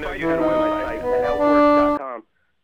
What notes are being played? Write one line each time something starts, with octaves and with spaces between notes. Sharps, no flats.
E3
D#4
B3
D5
D4